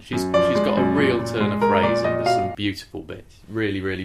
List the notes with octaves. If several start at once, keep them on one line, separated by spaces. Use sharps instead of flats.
F#2
F3 D5
G#3
F#2
A#2
A#2
G#3
G#3 A#4
A#2 D5
A#2 D#5
B2 F5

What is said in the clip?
She's she's got a real turn of phrase, and there's some beautiful bits, really, really